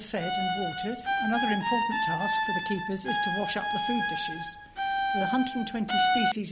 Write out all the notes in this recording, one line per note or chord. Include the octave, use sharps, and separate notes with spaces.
F#5
G5
G#5
A#5
A5
A5
G#5
G#5
G5
F#5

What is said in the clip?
fed and watered, another important task for the keepers is to wash up the food dishes. With 120 species